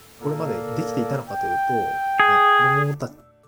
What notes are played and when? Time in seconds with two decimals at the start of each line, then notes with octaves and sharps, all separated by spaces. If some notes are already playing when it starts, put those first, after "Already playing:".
0.20 A#2 A#3 A4
1.28 G5
2.20 G#4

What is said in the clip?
これまでできていたのかというと、ね、子供た